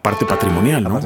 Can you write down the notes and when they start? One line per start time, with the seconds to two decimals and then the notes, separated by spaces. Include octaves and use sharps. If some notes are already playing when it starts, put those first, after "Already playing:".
0.06 A3 A4
0.27 G2 G4
0.49 E3 A4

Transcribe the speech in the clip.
parte patrimonial, ¿no?